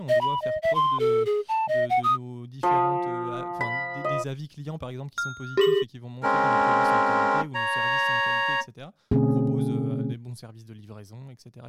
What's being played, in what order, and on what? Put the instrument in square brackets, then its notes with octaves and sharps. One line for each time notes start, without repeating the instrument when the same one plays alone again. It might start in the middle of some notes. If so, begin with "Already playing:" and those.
[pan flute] D#5
B5
D#5
E5
C6
A4
G#4
A5
D#5
F#5
D#6
[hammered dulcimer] F3
B5
D#5
[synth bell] F6
G4 G#4 F#7
[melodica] G#3 C4 C#4 A#4
C#5 A#5
[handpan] B2 D3 A3 C4 C#4 G#4